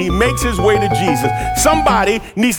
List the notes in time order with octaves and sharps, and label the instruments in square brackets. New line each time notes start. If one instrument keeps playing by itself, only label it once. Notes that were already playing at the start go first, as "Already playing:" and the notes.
Already playing: [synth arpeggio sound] C4
[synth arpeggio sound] C2 [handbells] D6
[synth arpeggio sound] B2 [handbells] C#6
[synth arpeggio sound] C2 [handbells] C#6
[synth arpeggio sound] A2 [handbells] G5
[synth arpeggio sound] A2 [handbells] G5
[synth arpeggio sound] A2 [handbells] F#5
[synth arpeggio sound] B3 [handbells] G#5
[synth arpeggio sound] A2 [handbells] F#5
[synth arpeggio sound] A1 [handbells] F#5
[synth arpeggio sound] A1
[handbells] G5
[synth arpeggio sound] A1
G3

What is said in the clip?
he makes his way to Jesus. Somebody needs